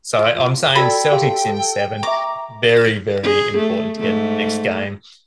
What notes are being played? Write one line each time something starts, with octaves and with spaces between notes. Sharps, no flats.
F4
F#4 A4 D5 G5 B5
G4 F5 C6
E5 A#5 C#6 D6
G#4
A3
G#2 A3